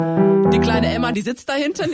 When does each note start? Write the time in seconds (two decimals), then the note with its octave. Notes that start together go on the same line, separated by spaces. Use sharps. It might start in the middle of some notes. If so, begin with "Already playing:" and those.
Already playing: E3
0.17 G3
0.45 E2
0.74 E3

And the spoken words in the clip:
die kleine Emma, die sitzt da hinten.